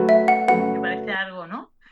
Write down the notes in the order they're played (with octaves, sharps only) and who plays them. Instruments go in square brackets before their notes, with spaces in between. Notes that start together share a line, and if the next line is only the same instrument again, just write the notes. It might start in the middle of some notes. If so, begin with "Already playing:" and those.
Already playing: [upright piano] F#3 A3 F#4 B4
[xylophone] E5
F#5
[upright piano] F#3 A3 F#4 B4 [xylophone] F#5